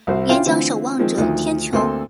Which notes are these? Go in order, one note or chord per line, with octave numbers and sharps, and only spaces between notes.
C2 F#4 C5
C#4 E4 F4 F5 G5 C6
D3 E3 A3 C4 F4
D#3 F3 G#3 C4
D2 D#3 F3
D2 A#3 C4 A4 C6